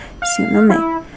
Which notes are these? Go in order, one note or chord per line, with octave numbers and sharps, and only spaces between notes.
F5
E4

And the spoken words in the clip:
醒了没。